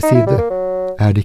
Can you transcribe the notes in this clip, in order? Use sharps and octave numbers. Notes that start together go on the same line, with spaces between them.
D#4
E4
G3
A#3
F#3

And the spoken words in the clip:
side, er det